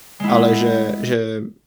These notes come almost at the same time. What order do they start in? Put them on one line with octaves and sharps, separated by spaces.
G#3 E4 B3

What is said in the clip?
ale že, že